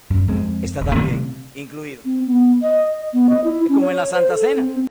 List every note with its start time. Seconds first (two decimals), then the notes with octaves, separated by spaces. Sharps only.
0.10 F#2
0.28 F2 G#3 C4
0.81 D#1
0.95 A2 D#3 E3 G3
1.09 C3
2.05 C4
2.26 B3
2.62 D#5
3.14 B3
3.29 D#5
3.44 E4
3.69 C#4
3.81 C#5
4.14 C5
4.29 A4
4.56 C4